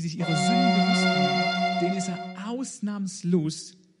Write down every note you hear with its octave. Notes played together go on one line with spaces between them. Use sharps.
F#3 F5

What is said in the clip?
sich ihrer Sünden bewusst waren, denen ist er ausnahmslos